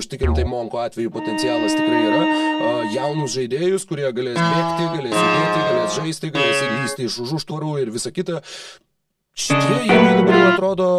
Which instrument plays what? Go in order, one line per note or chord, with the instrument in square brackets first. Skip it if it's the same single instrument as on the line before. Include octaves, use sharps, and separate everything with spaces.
[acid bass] D#2
[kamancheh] D#4 A#5
[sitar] E3
G#2 F3
C#3
[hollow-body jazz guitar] C#3 D4 [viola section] D#5
[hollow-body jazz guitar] A#2 F#3 G4 [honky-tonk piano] A3 A#3 F#4 [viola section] B4
[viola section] E4 F4